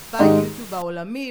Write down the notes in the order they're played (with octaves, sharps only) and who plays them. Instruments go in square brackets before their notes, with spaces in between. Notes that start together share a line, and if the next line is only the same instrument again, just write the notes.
[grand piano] G#2 D#3 G#3 D#4 G4